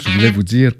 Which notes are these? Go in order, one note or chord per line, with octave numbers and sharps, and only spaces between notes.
F#3
G#3